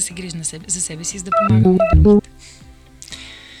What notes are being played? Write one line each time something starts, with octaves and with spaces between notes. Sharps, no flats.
E5
A2
F#3
E5
D#2
G#3